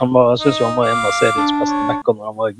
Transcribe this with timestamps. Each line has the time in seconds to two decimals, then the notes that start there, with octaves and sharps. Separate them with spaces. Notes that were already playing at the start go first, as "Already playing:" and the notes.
0.39 D#4
0.83 F5 D6
1.37 D4
1.66 C#5